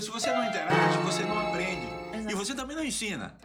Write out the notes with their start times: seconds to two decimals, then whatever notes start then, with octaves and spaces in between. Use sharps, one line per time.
0.24 E5 F5 G5
0.70 G#2 D3 F3 F#4 G#4 A4 E6 C#7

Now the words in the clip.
Se você não interage, você não aprende. Exato. E você também não ensina.